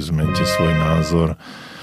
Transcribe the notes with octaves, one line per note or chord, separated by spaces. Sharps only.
G1 F#2 C5 D#5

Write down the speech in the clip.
zmente svoj názor.